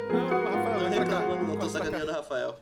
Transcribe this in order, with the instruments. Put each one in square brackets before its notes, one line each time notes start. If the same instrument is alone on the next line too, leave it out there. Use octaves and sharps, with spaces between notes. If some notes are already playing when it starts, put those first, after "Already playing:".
Already playing: [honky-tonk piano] G#2 A#4 B4
F3 B3 G#4
F#4
G#2 F4
F4
F3 B3 F#4
G#4
G#2